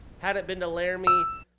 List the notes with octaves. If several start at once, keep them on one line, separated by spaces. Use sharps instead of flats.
E6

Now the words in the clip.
Hadn't been to Laramie